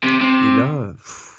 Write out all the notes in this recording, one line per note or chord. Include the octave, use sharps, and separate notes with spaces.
C3
C3